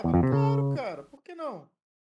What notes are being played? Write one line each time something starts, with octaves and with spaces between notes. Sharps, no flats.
E2
F2
C3
C#3